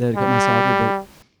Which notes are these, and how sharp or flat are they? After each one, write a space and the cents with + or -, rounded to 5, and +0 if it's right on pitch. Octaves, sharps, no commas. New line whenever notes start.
G3 +5